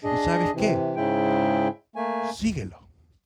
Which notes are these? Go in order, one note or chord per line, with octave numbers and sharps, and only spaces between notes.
D4 G#4 D#5
C3 E3
G#2 C#3 G#3 E4 G5
A3 A#3 G#5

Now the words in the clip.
¿Y sabes qué? Síguelo.